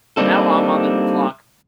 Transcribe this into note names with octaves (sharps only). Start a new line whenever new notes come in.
G3 A#3 C4 D4 D#4 A4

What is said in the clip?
But now I'm on the clock.